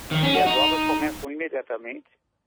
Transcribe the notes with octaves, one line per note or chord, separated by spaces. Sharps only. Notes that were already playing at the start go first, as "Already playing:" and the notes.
D#3
C#4
F#4
D#4